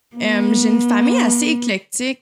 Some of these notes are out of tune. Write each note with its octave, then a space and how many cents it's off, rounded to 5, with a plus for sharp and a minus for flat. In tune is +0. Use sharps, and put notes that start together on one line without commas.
B3 -40